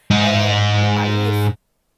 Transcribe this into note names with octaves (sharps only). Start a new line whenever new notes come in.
G#2 D#4